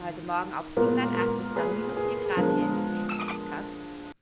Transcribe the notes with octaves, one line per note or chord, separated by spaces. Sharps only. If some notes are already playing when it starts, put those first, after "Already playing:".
Already playing: D#3
A#2 G#3 B3 A#4
A#4
G#4 B4
G#4
G#4
D3 F3 G#3 B3 A#4